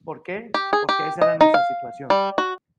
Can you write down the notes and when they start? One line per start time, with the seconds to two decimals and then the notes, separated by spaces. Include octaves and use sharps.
0.54 G4
0.73 G#4
0.89 G4
1.21 D#5
1.41 D#4
1.54 F5
2.10 G3
2.38 F#4